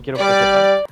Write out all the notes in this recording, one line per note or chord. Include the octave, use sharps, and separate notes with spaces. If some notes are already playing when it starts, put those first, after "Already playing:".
G3 D5